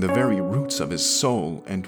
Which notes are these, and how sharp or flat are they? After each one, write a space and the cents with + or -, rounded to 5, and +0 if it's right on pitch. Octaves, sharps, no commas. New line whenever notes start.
C#4 +0 C#5 +0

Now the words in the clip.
the very roots of his soul and